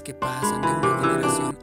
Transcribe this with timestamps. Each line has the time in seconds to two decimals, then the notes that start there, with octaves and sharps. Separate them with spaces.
0.22 D4 C6
0.42 G#3 B5
0.63 E3 B5
0.83 C3 D6
1.03 E3 E6
1.23 D4 D6